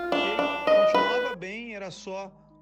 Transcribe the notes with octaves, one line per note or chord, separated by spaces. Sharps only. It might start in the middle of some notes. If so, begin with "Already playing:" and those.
Already playing: F4
D4
D4
D#5
B4